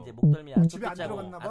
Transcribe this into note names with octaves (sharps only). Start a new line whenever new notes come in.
D3
E3